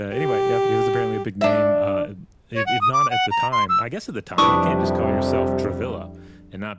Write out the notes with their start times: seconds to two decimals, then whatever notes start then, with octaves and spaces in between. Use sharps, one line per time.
0.15 G4
1.41 D4 E5
2.55 C#5
2.66 F#5
2.81 D#6
2.93 D6
3.10 F#5
3.31 A#5
3.52 C6
3.69 E6
4.38 F2 C3 G3 D4 E4 B4 C#6 D#6